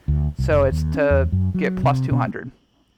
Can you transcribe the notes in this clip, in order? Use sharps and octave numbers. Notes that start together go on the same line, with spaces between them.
D2
C2
F1
D#2
C#4
E2
F#2
F#3
C3
B2